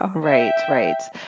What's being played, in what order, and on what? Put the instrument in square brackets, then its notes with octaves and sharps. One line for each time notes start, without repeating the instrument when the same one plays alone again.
[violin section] E5 G5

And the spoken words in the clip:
Right, right.